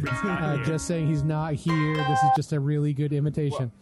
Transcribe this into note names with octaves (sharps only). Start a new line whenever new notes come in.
C#4 D#4
A#4 C5 C6
C5 G5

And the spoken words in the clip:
Wilfried's not uh, just saying he's not here. This is just a really good imitation.